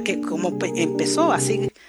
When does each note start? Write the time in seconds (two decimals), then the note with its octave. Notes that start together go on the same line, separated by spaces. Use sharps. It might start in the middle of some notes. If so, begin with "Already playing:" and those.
Already playing: A#3 G#4
0.10 D4
0.31 G3
0.52 C3 G#4
0.61 A#4
0.69 A#3 G#4
0.84 G4
0.95 D4
1.15 G3 G#4
1.36 C3 G#4
1.47 G4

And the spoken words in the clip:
como empezó, así